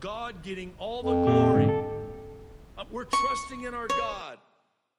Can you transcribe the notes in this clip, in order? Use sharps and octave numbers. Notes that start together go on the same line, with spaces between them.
F2
A#2 G4
G#2 D3
A4
C#6
C#5